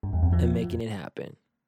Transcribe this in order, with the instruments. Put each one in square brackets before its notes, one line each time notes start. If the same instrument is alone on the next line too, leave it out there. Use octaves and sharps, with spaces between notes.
[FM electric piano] G2
E2
F2
F3